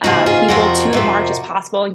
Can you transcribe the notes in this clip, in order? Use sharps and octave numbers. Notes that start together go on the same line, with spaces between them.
D#2 C#3 F3 D#4 F#4
F4 G#4
F2 C3 F3 F#4 A#4
F2 C3 F3